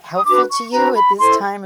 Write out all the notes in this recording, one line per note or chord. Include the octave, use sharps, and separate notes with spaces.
D#6
D4 F#4 B4 D6
C#6
D4 F#4 B4 A#5
B5
E4 A4 C5 C6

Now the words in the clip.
helpful to you at this time